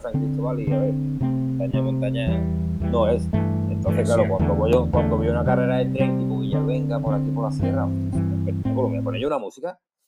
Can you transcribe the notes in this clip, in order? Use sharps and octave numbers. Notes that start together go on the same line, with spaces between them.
D3 C4
D3 C4
C3 A3 C4
C3 A3 C4
E2 E3 G3
E2 E3 G3
G2 E3 A3
G2 E3 A3
E2 D3 A3
E2 D3 A3
C3 G3 C4
C3 G3 C4
D3 C4
D3 C4
G2 E3 C4
G2 E3 C4
A2 A3 C4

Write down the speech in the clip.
San Cristóbal y a ver, montaña, montaña no es. Entonces, claro, cuando voy, cuando voy a una carrera de trail tipo Villaluenga, por aquí por la sierra, hostia, es un espectáculo. Me voy a poner yo una música,